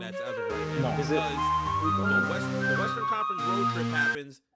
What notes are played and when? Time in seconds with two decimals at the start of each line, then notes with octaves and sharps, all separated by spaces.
0.13 C#5
0.25 C5
0.37 A#4
0.49 D#2 D#3 G#4
0.69 A#4
0.89 G5
1.07 G#5
1.37 C6
1.65 G2 G3 C#6
1.84 D#6
2.04 F6
2.23 C3 C4
2.61 G6
2.76 C#6
2.81 D#6
3.01 C#6
3.19 D#6
3.38 A#2 A#3
3.96 G6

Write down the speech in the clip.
Nets as of right now No. Is it- because We don't. the West the Western Conference road trip happens.